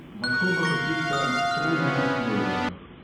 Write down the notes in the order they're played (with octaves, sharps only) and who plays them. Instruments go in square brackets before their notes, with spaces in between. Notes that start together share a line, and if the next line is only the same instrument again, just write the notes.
[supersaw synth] A#4 C#6 [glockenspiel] F#6
[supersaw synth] F5 [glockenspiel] C#6 A#6 G7
[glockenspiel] D#6
[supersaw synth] C3 B3 C#4 [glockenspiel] F6
[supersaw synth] B3 D4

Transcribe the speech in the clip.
в особо каких-то трудных условиях.